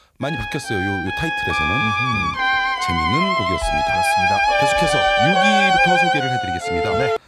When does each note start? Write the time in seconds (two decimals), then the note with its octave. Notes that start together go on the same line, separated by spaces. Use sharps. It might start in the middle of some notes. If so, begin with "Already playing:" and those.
0.23 G#5
0.66 G5
1.08 G#5
1.51 D6
2.36 G5 C6
2.79 F#5
3.21 E5
3.64 G#5
4.49 D5
4.91 G5
5.35 C#5
5.77 C5
6.20 F#5
6.63 A4 F5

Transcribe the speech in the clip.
많이 바뀌었어요. 요, 요 타이틀에서는. 음, 재미있는 곡이었습니다. 그렇습니다. 계속해서 6위부터 소개를 해드리겠습니다. 네.